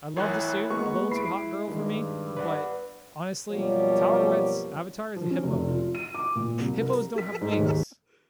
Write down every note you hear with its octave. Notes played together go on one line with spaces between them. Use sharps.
A1 A2 E4 A#4 C#5 G#5 F#6
G#3 A#3 B3 C#6
E4 B5 C7 D7
G2 D#3 G#3
B4 D5 F#5
F#2 B2 F3 G3 A#3 C#5
F3
C#4
F1
F4
D#7
D6
A#2
C2
A#4
B6
G#2
D#2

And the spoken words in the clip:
I love the suit. A little too hot girl for me, but honestly, Taweret's avatar is a hippo. Hippos don't have wings.